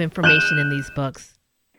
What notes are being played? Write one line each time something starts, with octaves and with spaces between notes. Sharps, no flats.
F#6 G6 D#7 E7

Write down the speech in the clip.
information in these books.